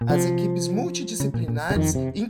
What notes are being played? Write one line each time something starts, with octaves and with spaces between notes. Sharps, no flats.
A#2
C3 F3
C#3
A#2
A#2
C#3
F2 D#3
C3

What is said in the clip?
as equipes multidisciplinares em